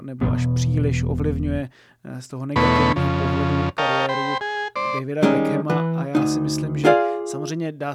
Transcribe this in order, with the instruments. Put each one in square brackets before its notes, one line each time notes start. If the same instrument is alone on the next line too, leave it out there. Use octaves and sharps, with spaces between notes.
[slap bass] E1 D#2 B2 B3
[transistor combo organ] E2 B2 A3 B3 C#5 B5
F2 C#3
A#4 C#5 D#5 F5 G5 A5
C5 G5 B5
G#4
C5 D5
[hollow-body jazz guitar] D#3 G3 G#3 C#4 D#4
E3 B4
D2 D#4
F4 G#4 D5 F5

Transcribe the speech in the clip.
nebo až příliš ovlivňuje e, z toho negativního pohledu kariéru Davida Beckhama. A já si myslím, že samozřejmě dá